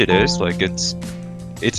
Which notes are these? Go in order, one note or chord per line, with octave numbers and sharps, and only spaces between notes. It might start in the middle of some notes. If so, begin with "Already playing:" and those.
F3 A5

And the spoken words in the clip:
it is. Like it's it's